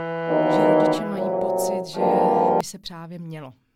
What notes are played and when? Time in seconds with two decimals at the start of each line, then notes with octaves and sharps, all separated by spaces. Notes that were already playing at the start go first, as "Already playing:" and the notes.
Already playing: E3
0.27 D#2 D#3 F#3 B3 D#4
1.12 C2 A#2 F#3
1.95 G#1 G2 D3 F3 G3 A#3